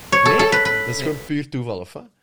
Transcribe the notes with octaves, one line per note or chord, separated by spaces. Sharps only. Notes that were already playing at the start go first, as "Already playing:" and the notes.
C#5
A4
A4
B4
B4